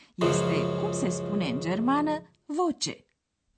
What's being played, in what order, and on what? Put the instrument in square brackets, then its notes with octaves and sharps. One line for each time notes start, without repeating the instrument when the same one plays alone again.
[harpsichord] C#2 F#2 C#3 F3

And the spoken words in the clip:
este cum se spune în germană voce.